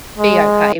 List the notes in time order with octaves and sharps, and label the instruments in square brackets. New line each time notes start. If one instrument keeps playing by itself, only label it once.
[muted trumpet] G#3